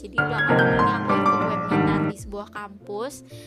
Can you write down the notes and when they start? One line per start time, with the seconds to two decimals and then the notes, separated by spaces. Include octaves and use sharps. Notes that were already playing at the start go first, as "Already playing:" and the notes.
0.18 D2 F6
0.38 G#6
0.49 C3 F3 A#3 D#4
0.59 G6
0.79 G#2 C6
1.09 G3 D4 D6
1.26 D6
1.40 A#1
1.71 G#2 D#3 G3 D4